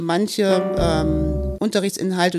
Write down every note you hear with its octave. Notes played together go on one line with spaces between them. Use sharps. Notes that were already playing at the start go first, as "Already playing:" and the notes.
G3 F#4 D5
C#2 C3